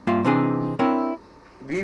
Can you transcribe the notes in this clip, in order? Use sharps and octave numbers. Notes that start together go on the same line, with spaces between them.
G2 A#3 F4 E5 F5
C3 E3 C4 D4 D#4 G#4
C4 D4 E4 A#4 C#5